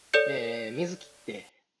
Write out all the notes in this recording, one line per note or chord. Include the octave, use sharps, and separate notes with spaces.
A4 C#5 D5 G6 C#7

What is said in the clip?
えー、水切って、